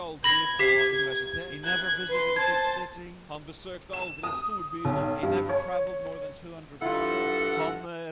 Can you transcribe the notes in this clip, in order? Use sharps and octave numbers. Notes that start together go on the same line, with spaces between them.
B5 G#6 A#6
G4 B6 C7
F#6 G#6
B4 C6
C5 A5 G#6
E7
D#6
B1
G2
C#5
G2 E4 F4 A4 F#5